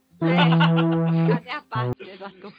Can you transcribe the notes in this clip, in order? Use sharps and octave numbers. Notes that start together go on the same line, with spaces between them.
E3
F3
E3
B2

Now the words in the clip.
É. Cadê a parte, né, do ator?